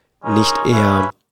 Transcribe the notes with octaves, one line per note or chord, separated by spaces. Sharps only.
G#3 C#4 D#4 A#4
A#3 C#4 B4 E5